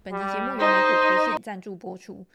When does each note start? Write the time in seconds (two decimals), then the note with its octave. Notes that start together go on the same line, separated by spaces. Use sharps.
0.11 G3
0.59 D#4 C5